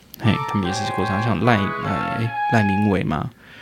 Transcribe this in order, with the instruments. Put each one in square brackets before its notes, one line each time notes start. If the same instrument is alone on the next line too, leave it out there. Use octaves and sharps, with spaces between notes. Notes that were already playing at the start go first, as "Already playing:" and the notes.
[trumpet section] A4 A#5 D6
F#4 G4 C5 C#5 G5 G#5
G#3 E4 G#4 B4 B5 C#6
C#4 A4 F5
G#5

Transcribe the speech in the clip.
嘿，他们也是过唱，像赖呃诶赖明伟嘛，